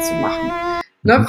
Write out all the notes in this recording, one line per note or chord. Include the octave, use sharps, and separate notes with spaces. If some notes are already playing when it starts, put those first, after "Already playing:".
Already playing: E4
F4